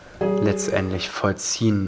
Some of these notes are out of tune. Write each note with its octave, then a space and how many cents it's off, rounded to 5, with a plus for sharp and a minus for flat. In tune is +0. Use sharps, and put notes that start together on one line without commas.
G3 -40 G#4 +0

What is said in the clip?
letztendlich vollziehen.